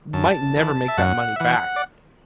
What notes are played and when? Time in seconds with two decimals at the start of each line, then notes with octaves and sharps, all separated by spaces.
0.13 F#2 A5
0.56 E3
0.88 E5
0.98 F#2 F#5
1.36 E5
1.40 E3 F#5
1.76 D5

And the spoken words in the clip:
might never make that money back.